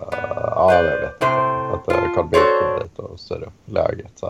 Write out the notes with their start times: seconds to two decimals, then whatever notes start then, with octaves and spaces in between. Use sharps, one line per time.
0.12 B3
0.68 B4 C5 D5
1.21 A2 C3 C5
1.90 F4 A5
2.34 D4 F#4 A4 C5 C#5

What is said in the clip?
ja jag vet inte, att uh, Carl Bildt kom dit och styrde upp läget så